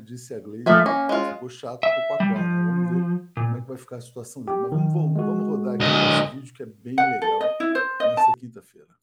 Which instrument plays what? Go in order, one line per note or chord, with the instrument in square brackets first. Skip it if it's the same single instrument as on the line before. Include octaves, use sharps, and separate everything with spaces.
[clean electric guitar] F3 A3 [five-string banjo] A#3 E5 G#5
[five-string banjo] A#3 [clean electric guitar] C#4
[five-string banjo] G#3 F4
[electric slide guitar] E5
G3
F3
A#2
[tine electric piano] G4
D#3
G#3 F#4
[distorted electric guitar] D2 D#5
[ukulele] F#5
A4
D#5
E4
C5
D#5
A5